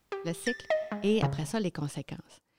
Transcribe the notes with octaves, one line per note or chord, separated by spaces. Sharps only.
G4
A6
D#5
G#3
C#3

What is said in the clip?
le cycle, et après ça, les conséquences.